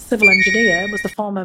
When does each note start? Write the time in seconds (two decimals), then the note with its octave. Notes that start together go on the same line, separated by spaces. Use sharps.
0.22 D7
0.31 C#7
0.39 A#6